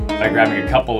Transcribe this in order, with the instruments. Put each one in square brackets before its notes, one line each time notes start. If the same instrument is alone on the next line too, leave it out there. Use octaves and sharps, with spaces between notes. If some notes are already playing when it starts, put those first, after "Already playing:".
Already playing: [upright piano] A2 G#3
[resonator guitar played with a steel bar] D#4
[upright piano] D3 F3 A#3 D#4 G#4 [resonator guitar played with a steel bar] D4
[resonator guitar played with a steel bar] C#4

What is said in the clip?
by grabbing a couple